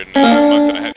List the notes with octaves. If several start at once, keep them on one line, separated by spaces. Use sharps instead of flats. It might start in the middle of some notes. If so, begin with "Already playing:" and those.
C#4
A#3
D4